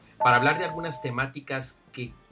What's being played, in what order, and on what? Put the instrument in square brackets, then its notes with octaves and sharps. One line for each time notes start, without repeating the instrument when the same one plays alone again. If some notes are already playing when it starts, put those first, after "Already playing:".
[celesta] D#5 A5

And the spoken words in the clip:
para hablar de algunas temáticas que